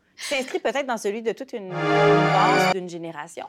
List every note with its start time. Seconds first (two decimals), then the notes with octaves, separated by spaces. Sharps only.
1.68 D#3 G#4 D5 F5
2.17 F#3 F#5 D7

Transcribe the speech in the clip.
S'inscrit peut-être dans celui de toute une mouvance d'une génération.